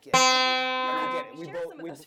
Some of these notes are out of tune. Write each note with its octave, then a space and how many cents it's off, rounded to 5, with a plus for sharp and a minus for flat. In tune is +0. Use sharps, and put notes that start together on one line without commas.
C4 -30